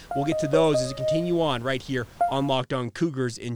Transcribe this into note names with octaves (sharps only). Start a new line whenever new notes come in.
F5
D#5
C#5
D#5
F5